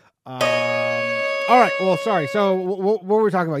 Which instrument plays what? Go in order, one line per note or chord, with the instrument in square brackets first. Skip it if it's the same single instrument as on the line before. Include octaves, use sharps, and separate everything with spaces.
[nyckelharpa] C#5 [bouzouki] D#5